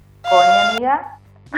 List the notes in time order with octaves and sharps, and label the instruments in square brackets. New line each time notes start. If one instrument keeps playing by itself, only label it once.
[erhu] F5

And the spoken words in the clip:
con mi amiga.